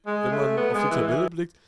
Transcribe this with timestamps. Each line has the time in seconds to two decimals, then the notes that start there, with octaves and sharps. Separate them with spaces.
0.07 G#3
0.32 A3
0.57 B3
0.75 G#3
0.91 E3
1.08 E3